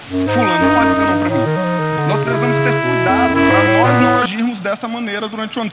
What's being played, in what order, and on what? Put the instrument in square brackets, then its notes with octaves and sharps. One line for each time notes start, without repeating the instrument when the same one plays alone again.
[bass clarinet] F#2
[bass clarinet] G#2 [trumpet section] D#4
[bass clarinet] F#2
G2
F#2
F#2
F#2
G2
[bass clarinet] A2 [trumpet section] D#4
[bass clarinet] D#3
F#3
F3
D#3
D3
C#3
C3
[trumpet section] E4
[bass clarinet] C#3
B2
F2
F2
[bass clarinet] F#2 [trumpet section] E4
[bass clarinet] G#2
A2
[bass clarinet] A#2 [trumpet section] B3
[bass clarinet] A2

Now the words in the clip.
Fulano não pode dizer não para mim. Nós precisamos ter cuidado para nós não agirmos dessa maneira durante o ano.